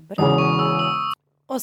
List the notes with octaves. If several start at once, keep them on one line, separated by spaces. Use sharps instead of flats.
E1 E2 C#3 D#6
C#6
E6
E6